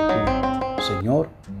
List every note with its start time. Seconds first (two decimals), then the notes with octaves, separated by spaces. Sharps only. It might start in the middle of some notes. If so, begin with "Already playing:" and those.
Already playing: D#4
0.09 F#3
0.27 C4
0.43 C4
0.61 C4
0.78 G#4